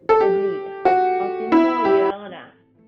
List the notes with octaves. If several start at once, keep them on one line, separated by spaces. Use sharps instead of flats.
A4
G4
F#4
E4
G4